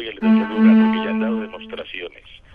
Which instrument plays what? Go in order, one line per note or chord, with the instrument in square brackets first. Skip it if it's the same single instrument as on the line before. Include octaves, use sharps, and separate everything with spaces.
[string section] A3
A3